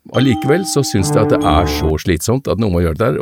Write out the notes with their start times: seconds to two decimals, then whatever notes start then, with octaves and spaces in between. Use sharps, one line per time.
0.14 D#4 G5
0.98 D3
1.42 D2 D3 G#5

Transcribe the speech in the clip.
Allikevel så syns de at det er så slitsomt at noen må gjøre det der,